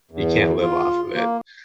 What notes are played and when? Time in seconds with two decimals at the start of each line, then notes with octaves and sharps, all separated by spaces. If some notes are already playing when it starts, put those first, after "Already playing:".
0.11 E2
0.61 F4
1.14 A#3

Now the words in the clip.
you can't live off of it.